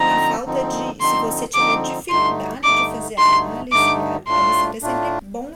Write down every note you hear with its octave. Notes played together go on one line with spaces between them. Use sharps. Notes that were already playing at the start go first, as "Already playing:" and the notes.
Already playing: D3 F3 C4 D#4 A#5
D3 F3 C4 D#4
D3 F3 C4 D#4 C6
D3 F3 C4 D#4 D6
G2 D3 A3 D#4 C6
G2 D3 A3 D#4 D6
G2 D3 A3 D#4 C6
G2 D3 A3 D#4 D6
A2 A3 D4 F4 C6
A2 A3 D4 F4